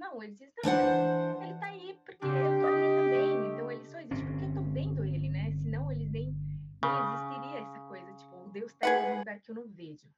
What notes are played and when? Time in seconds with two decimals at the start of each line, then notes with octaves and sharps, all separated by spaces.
0.63 E3 D4 C5 F#5
2.22 C#3 C4 D4 G4
2.64 D#5
3.15 A3
4.11 G1 C4 C#4
6.83 C#3
8.83 G#4 B4 F#5